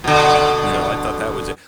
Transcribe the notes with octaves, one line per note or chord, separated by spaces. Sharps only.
B2 D3